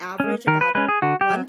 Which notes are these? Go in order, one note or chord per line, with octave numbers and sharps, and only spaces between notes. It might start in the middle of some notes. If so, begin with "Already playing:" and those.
G#3 C#4
D#3 A#4
B4
G#3 C#4 B4
G#4
D3 F#4
G4
F#3